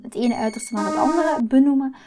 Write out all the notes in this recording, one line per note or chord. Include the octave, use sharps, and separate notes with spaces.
C#7
D#4